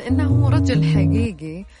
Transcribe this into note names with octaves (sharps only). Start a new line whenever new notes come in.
F#2 C4
A#2
C#4
D#3
F#2 C#4